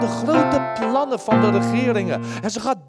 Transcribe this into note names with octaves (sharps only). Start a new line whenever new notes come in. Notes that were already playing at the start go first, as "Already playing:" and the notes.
Already playing: A#2 A3 D#4 G4 D5
C3 A3 C4 F4
D3 G3 C4
A#2 F3 C4 G4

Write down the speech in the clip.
de grote plannen van de regeringen. En ze gaat